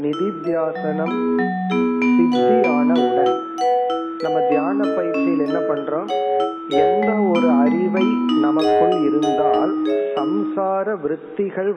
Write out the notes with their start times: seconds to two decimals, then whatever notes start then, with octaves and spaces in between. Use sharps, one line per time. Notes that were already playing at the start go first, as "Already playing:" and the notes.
0.13 E4
0.44 B4 E5
0.75 F#3
1.06 B3 E4 G#4
1.38 F#3
1.70 B3 E4 G#4
2.02 B3
2.32 F#4 B4 F#5
2.64 B3
2.96 F#4 B4 F#5
3.26 E4
3.58 B4 F#5
3.90 E4
4.20 B4
4.25 F#5
4.52 C#4
4.84 E4 A4 D#5
5.14 C#4
5.46 E4 A4 D#5
5.77 E4
6.09 G#4 C#5 F#5
6.40 E4
6.71 G#4 C#5 F#5
7.03 G#3
7.35 B3 E4
7.66 G#3
7.97 B3 E4
8.29 D#4
8.59 G#4 D#5 F#5
8.92 D#4
9.22 G#4 D#5 F#5
9.54 D#4
9.85 G#4 C#5 E5
10.17 D#4